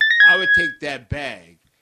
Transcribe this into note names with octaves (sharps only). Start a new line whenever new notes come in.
A6
A#6
G#6